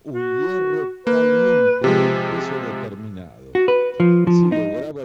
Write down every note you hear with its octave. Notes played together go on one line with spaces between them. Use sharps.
F#4
A#3 B4
C3 F3 G#3 G4
F#4
B4
F3
F3
D#4